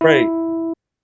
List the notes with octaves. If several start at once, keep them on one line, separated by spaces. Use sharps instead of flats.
E4